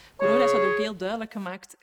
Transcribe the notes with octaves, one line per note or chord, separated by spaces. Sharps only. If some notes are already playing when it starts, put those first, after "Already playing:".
G#4 C#5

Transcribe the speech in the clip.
corona heeft dat ook heel duidelijk gemaakt.